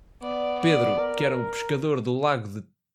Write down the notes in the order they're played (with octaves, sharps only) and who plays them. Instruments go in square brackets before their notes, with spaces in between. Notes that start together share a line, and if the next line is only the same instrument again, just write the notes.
[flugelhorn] B3 [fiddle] D5
[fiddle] D5
[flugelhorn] A#4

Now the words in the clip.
Pedro, que era um pescador do lago de